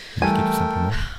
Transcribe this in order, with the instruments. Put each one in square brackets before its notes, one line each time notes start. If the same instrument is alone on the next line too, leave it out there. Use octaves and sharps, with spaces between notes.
[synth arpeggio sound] E3 G3 [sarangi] A3 [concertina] A4 A#4 G5 [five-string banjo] G#5